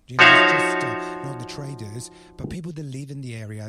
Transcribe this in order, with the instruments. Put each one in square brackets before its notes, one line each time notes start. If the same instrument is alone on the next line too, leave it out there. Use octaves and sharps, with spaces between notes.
[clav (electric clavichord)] F3 D#4 F#4 C#5 E5 F5